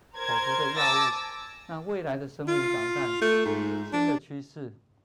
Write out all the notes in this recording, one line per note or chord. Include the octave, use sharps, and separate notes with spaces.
A#4 C5 G#6
G#5 A5 D6 E6 A6 A#6
F4
A3
G#2
D4